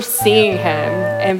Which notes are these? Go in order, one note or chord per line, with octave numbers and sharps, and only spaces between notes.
A2 G5
F#5
E5
A2 D5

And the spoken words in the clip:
seeing him and